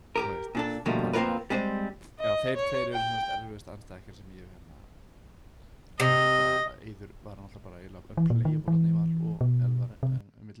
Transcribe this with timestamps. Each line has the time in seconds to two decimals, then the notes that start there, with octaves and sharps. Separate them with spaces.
0.16 G4 G#4 A#4
0.55 A#2 D4 A4
0.86 B2 D3 F3 G3 A3 A#3
1.13 A#3 C4 D4 F4 A#4 B4
1.50 G3 G#3 C4 C5
2.20 D#5
2.56 C#5
2.92 G5
6.00 C3 D#5
8.17 E3
8.30 A#2
8.45 D#3
8.68 E3
9.41 B2
10.03 C3